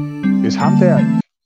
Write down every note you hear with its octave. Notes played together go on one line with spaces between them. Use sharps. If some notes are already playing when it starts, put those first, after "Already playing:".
Already playing: D3 D4
G3 C4
D3 G3 A#3 A5
E3 A3 C4